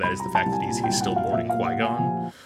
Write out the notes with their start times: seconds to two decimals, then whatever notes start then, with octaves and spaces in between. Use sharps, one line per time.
0.03 C2 B5
0.20 A#5
0.24 F#3
0.35 A5
0.46 C2
0.52 G#5
0.68 A#2 G#5
0.84 G5
0.89 C2
1.01 F#5
1.11 F#3
1.16 F5
1.32 A#2 E5
1.49 F5
1.54 A#3
1.65 F#5
1.77 A#2
1.82 G#5
1.98 F3 G#5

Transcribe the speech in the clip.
that is the fact that he's he's still mourning qui-gon.